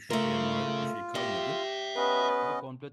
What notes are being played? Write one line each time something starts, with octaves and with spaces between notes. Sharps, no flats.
C#3 A3 F4 A#4
G4 C#5 E5
B3 C#4 B4 D#5